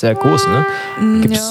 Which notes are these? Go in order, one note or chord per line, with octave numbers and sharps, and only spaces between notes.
G4